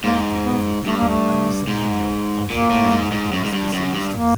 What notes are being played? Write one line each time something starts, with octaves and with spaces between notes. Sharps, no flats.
G#2 A#3
B3
G2 A3
A#3
A3
G#2
A#2 A#3
A2
G2
G#2
G#2
F#2
G#2
G2
F#2
G2
A#3